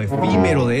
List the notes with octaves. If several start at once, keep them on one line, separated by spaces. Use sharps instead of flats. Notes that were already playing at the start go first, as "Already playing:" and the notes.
C#3
A2
F#3
A2
F#2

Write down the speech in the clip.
efímero de